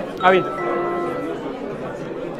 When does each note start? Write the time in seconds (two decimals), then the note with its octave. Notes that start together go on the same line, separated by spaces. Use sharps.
0.20 E6
0.58 F4 B6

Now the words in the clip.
Ah oui.